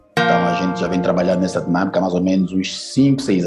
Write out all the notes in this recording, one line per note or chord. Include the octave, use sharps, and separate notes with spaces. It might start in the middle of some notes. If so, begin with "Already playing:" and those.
A#2 F3 A#3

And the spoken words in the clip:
Então a gente já vem trabalhando nessa dinâmica há mais ou menos uns 5, 6